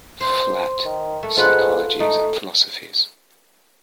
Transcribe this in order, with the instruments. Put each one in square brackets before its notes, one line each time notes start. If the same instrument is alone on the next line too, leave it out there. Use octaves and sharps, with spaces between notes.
[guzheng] C5
[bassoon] D#3
[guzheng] A3
[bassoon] G#2 [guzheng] F4 B4 F#5
[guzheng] A3 [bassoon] D#4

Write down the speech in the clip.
flat psychologies and philosophies.